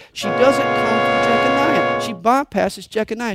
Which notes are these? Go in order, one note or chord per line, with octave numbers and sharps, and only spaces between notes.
A#2 C#3 G#3 B3 C#5 F5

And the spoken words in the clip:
She doesn't come through Jeconiah. She bypasses Jeconiah.